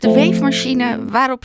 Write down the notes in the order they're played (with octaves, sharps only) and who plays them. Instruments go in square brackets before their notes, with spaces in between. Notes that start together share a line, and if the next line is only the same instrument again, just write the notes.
[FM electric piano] A2 F3 A3 C4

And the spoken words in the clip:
de weefmachine waarop